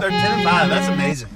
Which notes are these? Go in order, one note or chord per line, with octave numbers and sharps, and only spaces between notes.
F#3 G#4
A#2
G#3
F#3 G#4
F3
F#3 C#4